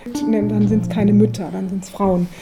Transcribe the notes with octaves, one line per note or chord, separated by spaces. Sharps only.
D4
A#2
F3
A#2